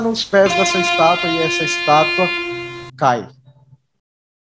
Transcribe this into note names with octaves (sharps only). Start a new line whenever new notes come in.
F4 F5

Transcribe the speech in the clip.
nos pés dessa estátua e essa estátua cai.